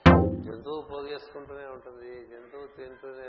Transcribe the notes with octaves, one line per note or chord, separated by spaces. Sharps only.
E2 G2 D#3 F3 C4